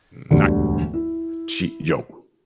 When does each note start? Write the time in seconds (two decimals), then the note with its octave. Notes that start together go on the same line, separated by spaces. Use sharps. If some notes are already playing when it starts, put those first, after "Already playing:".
0.31 E1 D2 G2 D3
0.93 E4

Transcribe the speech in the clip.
Nej. Gee, jo.